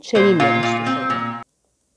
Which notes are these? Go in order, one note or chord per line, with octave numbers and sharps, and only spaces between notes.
A#2 C5
A#2 F4
A#2
C4
A#2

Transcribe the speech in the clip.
چنین نوشته شده